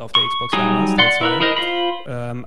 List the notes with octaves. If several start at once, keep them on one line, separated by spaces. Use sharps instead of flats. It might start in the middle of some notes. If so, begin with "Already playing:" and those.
C#6
F#3 G3 D#4 G#4
D5 F#5 C6
E4 A#4 B4
E4 G#4 A#4 C5 D#5
F4 C5 B5